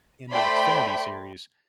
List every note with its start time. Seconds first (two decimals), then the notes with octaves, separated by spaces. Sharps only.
0.33 A3 C5 D5 G5 B5 C6